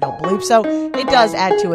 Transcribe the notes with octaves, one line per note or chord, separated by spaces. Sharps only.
G#5
F#4
D#4
C4
E3
G#4